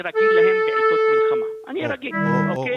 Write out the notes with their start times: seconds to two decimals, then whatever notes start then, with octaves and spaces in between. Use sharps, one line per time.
0.16 A4
2.12 D#3 G3 E4